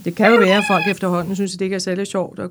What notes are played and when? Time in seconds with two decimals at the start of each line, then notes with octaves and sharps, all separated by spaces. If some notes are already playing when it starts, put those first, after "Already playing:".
0.25 F5
0.36 A#4
0.48 B5
0.59 G#5